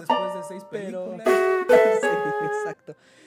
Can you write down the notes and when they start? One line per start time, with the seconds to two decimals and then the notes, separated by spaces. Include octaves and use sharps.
0.10 D5 A#5
1.26 F#4 G#4 E5
1.69 A4 B4 E5
2.03 G#4 C#5